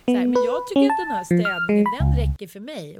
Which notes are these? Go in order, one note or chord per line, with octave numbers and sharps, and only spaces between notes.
B3
B4
C#4
A5
F3
F6
G#3
B5
C#2